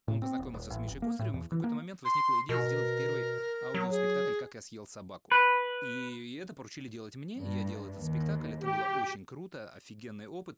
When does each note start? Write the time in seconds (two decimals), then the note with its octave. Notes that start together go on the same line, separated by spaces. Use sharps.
0.08 A2
0.22 C4
0.39 D#1
0.54 D#1
0.70 A1
0.87 F1
1.02 A#3
1.19 A2
1.34 E2
1.52 E3
1.64 A#3
2.05 C6
2.49 B2 A#4
3.74 F#3
3.90 G#4
5.32 B4
7.37 G2
7.98 D#2
8.64 G4